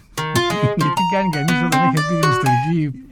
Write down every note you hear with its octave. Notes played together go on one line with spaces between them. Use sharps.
D#3
F4
G#3
F3
A#5
F#5
B3
C4
D5
F#4
G#5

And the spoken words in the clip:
και τι κάνει κανείς όταν έχει αυτή την ιστορική